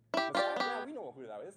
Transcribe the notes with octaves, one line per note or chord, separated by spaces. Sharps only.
E4 G4
F4 G4 D5
B3 G4